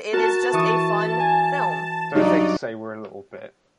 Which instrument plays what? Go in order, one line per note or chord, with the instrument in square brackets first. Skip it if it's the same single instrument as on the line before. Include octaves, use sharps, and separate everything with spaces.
[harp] F#4 A#4 [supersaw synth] A5
[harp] E3 C#6 D#6
G#5
[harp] G2 F#3 [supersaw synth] D#4 D5